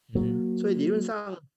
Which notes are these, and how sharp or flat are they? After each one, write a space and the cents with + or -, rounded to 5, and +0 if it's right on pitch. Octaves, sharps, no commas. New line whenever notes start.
F#3 +0 A#3 +0